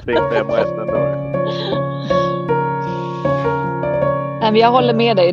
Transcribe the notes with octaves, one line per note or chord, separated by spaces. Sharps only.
A#4
C#3 C#5
D5
F3 C#5
C#5
C#3 D5
F3 C#5
C#3 C#5
F3 C#5
C#3 A#4
F3
C#3 C#5
A#4
F3
D5
D5
C#3 C#5
F3
C#3 D5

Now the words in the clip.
fick fem rätt ändå. Ehm, jag håller med dig